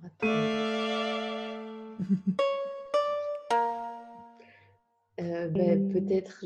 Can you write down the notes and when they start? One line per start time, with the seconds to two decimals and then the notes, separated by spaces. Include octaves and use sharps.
0.22 A3 D5 E5 F5 D#7
2.39 C#5
2.94 D5
3.50 A#3
5.55 G3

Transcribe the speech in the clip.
attends. Euh, ben, peut-être